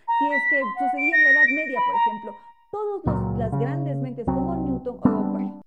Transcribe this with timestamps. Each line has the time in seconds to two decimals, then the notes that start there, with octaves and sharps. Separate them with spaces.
0.07 A#5
0.31 B6
0.61 C6
0.75 F#5
0.97 D7
1.12 A#6
1.47 D7
1.76 B5
1.92 A#5
3.06 C#2 A#2 F#3
3.52 C#3
4.27 C2 F#3 C4
5.05 G3 B3 C4 D4